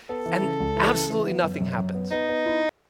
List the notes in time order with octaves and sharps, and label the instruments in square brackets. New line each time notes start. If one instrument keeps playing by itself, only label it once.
[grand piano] B3 [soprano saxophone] A4
[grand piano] E3
C#3
C#2
E3
C#3
E3
B3
F#2
F#2
F#2
B3
[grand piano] B3 [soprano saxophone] D#4
[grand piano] B3
E4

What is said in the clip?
and absolutely nothing happens.